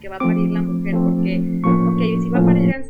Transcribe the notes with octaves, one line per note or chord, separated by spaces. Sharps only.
F3 A3 C4 D6
F3 A3 C4
A2 F3 A#3 C#4 C#6
A2 F3 A#3 C#4